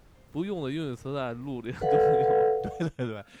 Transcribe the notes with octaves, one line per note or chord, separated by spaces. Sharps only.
A4 B4 D5 F5 F#5